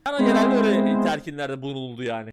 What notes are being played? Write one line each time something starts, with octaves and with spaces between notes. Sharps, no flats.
G#3 B3 C4 E4 C5